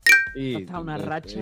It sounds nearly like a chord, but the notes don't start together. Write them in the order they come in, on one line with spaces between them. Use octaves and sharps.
A#6 D7 G6